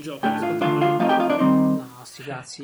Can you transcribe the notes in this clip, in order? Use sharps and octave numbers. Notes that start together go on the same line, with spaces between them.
A2 A3 D4 G4 G5
F4 F5
D3 A3 D4 F4 F5
F4 F5
F3 A3 C4 D#4 F4 F5
G4 G5
F4 F5
D4 D5
D#3 G3 C4 D#4